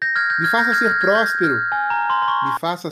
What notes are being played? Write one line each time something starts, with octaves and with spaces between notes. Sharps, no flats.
G6 A#6
F6 G#6
G6
F6 G#6
G6 A#6
F6 G#6
F6 G#6
F6 G#6
G6
F6
G#5
A#5
C6
C6
C#6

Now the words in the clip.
me faça ser próspero, me faça